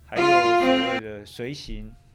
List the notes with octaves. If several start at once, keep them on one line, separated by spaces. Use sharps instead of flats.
F4
C4